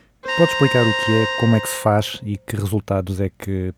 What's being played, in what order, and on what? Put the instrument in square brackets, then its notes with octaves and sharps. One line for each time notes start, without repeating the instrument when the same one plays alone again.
[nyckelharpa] C5 A#5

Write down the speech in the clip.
Pode explicar o que é, como é que se faz e que resultados é que